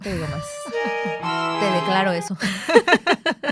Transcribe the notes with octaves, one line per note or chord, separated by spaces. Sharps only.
D5
A#4 D#5 G#5
E3 F#4 A5 C6 E6 F6
G4 G#4